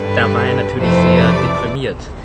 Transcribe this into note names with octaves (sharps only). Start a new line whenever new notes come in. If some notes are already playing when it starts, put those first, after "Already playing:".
Already playing: G2 D3 G3 B4
F2 C3 E3 A3 C5
D5